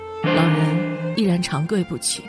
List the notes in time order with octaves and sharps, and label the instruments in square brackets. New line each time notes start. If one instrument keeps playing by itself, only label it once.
[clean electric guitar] E3 D4 B4 C5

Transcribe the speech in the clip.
老人依然长跪不起。